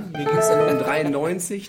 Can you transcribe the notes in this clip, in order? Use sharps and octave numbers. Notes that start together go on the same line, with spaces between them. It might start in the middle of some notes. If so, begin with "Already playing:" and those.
G5
A4
E5
A4
D#5